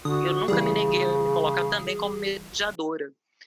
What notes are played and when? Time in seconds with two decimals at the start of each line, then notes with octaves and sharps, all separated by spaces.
0.05 D3 F#4 D#6
0.48 C#3 E3 G3 G#4